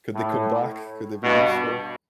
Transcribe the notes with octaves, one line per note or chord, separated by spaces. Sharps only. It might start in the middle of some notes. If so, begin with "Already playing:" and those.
A2
G2 B2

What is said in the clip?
Could they come back? Could they be useful?